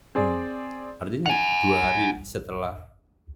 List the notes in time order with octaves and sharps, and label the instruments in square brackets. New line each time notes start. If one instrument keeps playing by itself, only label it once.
[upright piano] C4 G#4 D5
[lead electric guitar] F#5 G#5 [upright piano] F7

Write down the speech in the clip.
Hmm. Artinya dua hari setelah